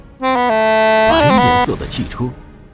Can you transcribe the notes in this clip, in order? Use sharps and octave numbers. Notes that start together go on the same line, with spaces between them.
C4
B3
A3
E4
D4
C4
B3